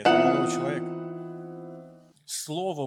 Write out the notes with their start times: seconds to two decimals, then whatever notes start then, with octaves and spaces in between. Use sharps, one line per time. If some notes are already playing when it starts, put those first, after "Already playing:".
0.05 D#3 E3 B3 C4 F4 E5 F#5